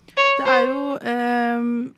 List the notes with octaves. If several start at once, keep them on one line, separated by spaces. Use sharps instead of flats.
C#5
C5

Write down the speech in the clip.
Det er jo eh,